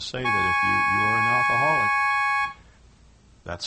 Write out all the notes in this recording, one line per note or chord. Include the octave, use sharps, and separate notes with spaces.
G#5 C#6